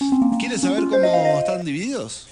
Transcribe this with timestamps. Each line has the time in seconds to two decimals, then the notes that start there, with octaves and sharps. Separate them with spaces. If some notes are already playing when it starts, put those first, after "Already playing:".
0.01 C#4
0.12 C4
0.22 A#3
0.32 A#3
0.63 C#4
0.78 F4
0.93 C5
1.03 D#5
1.13 F5
1.25 D#5